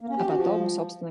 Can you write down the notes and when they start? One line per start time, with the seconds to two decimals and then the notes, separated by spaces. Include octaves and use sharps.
0.01 A#3
0.10 C#4
0.18 G4
0.27 F#4
0.36 F3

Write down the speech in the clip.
а потом, собственно